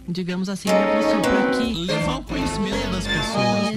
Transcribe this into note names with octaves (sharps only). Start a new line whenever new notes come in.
G#3 A#3 C#4 D#4 A4 D#5
A#3 C4 F#4 B4
D#3 D4 C5
G#1 E2 A3
F#1 A#3 C#4 A#4
A2 A6
G3 D#5 G#5